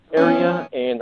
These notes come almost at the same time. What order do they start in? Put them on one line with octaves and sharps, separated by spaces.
C#4 B3 E3